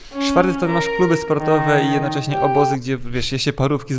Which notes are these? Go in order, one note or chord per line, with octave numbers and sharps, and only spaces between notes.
C#4
A#4
D#3
G4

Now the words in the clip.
z czwartej strony masz kluby sportowe i jednocześnie obozy, gdzie wiesz, je się parówki z